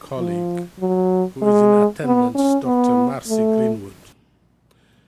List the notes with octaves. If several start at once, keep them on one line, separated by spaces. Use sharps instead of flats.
F3
F#3
G#3
B3
C#4
B3
A3